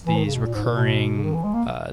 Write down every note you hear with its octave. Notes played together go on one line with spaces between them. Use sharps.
E3
D#3
C#3
B2
A#2
G#2
A#2
B2
C#3
D#3
E3
G#3
A#3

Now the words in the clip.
these recurring, uh,